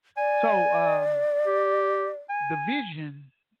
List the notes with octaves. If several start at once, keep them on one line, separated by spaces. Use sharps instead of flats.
D5 G#5
G4
G#5